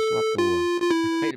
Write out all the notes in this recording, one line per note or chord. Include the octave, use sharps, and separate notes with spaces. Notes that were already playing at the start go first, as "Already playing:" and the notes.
Already playing: A4
F4
F4
E4